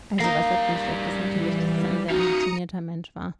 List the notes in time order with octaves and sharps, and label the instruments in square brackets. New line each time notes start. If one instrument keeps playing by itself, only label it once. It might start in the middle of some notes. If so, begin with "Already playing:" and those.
[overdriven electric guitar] G3 F5 [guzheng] A#3 D#4
[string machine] E3
[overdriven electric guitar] D#4 F4 [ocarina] F#4 [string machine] A#5 D#6 C#7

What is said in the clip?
Also was da drin steckt, ist natürlich, dass es ein sehr ambitionierter Mensch war.